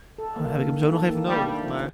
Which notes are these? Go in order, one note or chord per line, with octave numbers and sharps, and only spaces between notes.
A4
A#3
D#3
D#3
A4
A#3
G3 A3
D4
F3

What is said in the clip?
Oh, dan heb ik hem zo nog even nodig, maar...